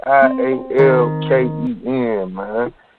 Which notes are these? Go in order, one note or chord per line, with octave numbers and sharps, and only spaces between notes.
C4
D#3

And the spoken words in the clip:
I A L K E N, man.